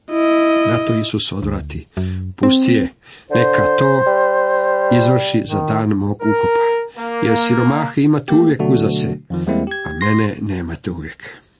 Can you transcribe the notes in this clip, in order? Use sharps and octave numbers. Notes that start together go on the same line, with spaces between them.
E4 D#5
D2
F#2
C4
D3 C5
G3
D#3
A#4
A#3
A3 A#3 G4
B2 D3 F#3 A3 D4 F#4
F2 D#3 F3
E2 G3 G#3 A#3 C4 E4
G4 G#6
C6 A#6